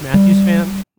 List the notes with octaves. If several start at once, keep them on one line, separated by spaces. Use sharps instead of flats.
G3